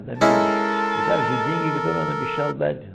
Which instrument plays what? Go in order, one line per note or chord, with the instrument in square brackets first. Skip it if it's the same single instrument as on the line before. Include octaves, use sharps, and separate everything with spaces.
[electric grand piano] G#3 [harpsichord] C#4 D#4 E4 [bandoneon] A4 A#4 [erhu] A5